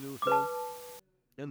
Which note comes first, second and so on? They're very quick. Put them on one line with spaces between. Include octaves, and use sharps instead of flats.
D6 B4 A5